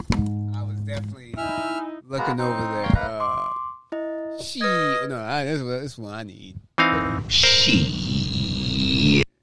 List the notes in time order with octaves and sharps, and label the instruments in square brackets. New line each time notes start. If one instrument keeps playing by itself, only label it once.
[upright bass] G#2
[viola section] D#4 E4 [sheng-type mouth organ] E5 F6 [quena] G#5
[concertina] G#3 A#3 B3 F#4 A#5
C4 D#4
C#5 F5 G5 A#5 C6
A#3 B4 A#5
[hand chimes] C6 D6
E4 D#5
[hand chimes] B4 G#6 [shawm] D#5
[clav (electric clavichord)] E3 C4 D#4 F5
A#4 C5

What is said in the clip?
I was definitely looking over there. Uh, she no, I, this one- this one I need. She.